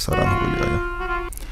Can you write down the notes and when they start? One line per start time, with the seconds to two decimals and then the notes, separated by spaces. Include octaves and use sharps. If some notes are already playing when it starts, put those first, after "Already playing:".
0.11 F#4
0.25 F4
1.00 F#4
1.08 F4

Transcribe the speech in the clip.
saadaan huilia ja